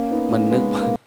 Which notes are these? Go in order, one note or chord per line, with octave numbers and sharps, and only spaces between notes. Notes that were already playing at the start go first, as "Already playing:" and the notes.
Already playing: A#3 C#4
B3 D#4
A#3 C#4
G#3 B3
A#3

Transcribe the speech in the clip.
มันนึก